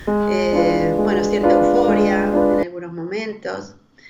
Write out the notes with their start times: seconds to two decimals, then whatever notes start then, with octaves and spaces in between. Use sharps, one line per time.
0.07 G#3
0.53 D4 F4 B4
0.99 G#3
1.43 D4 F4 B4
1.88 G#3
2.33 D4 F4 B4